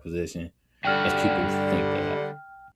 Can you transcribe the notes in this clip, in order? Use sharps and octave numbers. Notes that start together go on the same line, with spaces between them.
G2 D3 G3 F#4 G5 F6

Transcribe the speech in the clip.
position as people think they have.